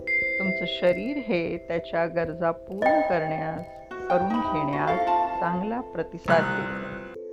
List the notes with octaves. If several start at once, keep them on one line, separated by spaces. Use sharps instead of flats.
C7
D#5 G5
F#4
G5
D#4 B5
F#4
E4 A4 F5
F4 A5
C2 F#6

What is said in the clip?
तुमचं शरीर हे त्याच्या गरजा पूर्ण करण्यास करून घेण्यास चांगला प्रतिसाद देतं.